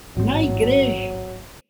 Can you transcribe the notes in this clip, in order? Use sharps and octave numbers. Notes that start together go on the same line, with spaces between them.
A1 G#2 F#3 C4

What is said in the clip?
na igreja